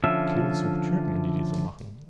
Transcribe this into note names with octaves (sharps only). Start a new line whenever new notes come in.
D3 F3 C#4 F4 E5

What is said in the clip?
Klimmzugtypen, die die so machen,